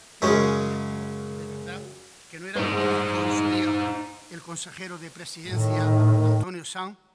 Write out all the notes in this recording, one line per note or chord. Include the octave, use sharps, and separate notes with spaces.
F#2 C#3 G#3 C#4
D#4 C5
A2 D#3